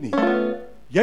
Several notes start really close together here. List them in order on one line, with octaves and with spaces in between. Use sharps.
C#4 A3 F4 B3